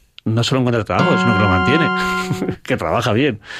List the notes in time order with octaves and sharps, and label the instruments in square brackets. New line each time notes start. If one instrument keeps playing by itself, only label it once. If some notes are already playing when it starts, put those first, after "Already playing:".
[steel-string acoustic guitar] F#3 [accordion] C6 F6